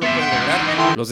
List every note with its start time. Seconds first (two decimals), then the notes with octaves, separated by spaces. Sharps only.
0.02 B3 G4 E5 C6
0.19 F#5 G5
0.33 C#2
0.50 D#3 E3 F#5
0.66 D#5
0.78 E4 A4 G5 C6